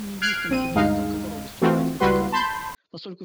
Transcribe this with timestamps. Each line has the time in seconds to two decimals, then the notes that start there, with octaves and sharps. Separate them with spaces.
0.22 F6 F#6 G#6 C7 D7
0.49 A#1 C4 D#7
0.75 D2 G2 G#3 D#4 F5
1.61 E3 A3 C4 F4 F#4
2.00 C#2 G3 E4 F#4 B4 C6
2.32 A5 B5 C6 G6